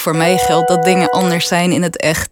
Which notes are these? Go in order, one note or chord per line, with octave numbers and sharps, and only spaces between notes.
B4 F#5